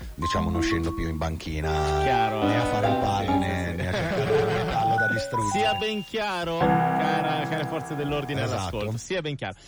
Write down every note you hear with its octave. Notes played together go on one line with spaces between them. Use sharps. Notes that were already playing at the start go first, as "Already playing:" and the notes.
C6
G#3
E4
C#6
G4
B3 D4 D#4
B2 C4 G4 F5
G3 C#4
G#4
A4
G5
F#6
C#5
B5
G5
F7
C2 E3